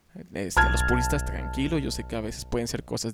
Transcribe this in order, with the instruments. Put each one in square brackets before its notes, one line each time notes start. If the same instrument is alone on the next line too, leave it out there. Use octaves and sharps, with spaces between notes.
[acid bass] B1 [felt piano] A5 F6 G#6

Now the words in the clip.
Este, los puristas tranquilos. Yo sé que a veces pueden ser cosas